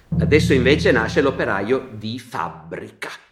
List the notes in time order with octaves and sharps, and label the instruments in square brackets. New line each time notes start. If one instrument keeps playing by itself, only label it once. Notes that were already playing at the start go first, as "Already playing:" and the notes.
[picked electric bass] E2 A#2 D#3 F3